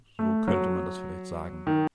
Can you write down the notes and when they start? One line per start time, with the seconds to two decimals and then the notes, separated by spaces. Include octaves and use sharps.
0.19 A3
0.48 F#3
1.67 D#3